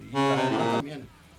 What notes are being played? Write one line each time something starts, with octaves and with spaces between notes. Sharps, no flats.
C#3
C3
A2
A#2